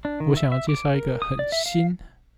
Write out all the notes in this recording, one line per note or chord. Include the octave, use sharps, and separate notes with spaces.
D4
D#3
E5
E5
D6
A#4
D#6
D5
E5
F5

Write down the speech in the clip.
我想要介绍一个很新、